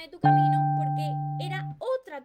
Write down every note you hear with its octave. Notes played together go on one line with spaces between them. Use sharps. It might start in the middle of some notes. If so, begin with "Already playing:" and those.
D3 G5